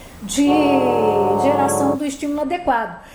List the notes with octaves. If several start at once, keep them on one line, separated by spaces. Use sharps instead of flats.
G#2 D3 F#3